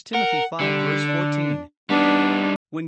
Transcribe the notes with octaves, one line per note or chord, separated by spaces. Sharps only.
A#4 F#5
D3 G3
D4
G3 B3 D4 D#4